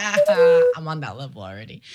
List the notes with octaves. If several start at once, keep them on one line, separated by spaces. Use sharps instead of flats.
D5
D#5
B4